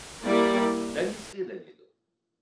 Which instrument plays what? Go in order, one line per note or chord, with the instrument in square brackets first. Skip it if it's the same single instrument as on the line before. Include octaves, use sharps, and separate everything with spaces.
[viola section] G3 A#3 E4 A#4 D5